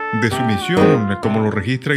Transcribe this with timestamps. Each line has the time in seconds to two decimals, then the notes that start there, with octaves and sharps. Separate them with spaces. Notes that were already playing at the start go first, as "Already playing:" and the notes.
Already playing: A4
0.31 C3 G4
0.62 F#4
0.77 D#3 G#3 C4
0.92 F4
1.23 C3 D4